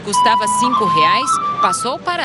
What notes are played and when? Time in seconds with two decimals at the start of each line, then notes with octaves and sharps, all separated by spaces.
0.14 B5
0.64 D6
0.73 C6
1.22 E6
1.33 D6
1.63 E6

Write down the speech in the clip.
custava R$ 5,00 passou para